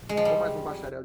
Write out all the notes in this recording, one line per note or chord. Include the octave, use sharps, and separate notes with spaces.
G#3
F3
G3